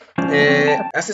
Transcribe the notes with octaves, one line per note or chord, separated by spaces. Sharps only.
F3 C#4 C5 D5
F3 C4 C#4
G5 A5